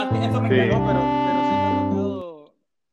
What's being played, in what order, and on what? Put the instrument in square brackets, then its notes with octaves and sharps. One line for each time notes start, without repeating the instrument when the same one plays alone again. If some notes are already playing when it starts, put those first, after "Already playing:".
Already playing: [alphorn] C4
[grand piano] A2
A2
G3
[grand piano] C2 [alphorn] D4
[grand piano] C3
C3
C3
G2
C4
G3